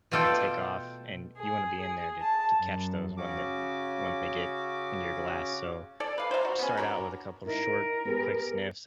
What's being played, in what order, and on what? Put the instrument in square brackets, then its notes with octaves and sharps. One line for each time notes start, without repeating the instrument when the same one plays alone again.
[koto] B2 A3 F4 A4 D5 G5
[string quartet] G#4
G#4
A5
F#2
[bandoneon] C#3 C#4 F#4 D6
[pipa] A4 D5
B4 F5
C5 D5 F5 A#5
F#4
B3 C#4
D4 F#4 A#4 A#5
[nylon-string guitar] D#4 E4 D#5 [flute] A#4
[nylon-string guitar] B3 G4 G#4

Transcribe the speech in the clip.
They can take off, and you want to be in there to to catch those when they when they get into your glass. So start out with a couple of short, quick sniffs.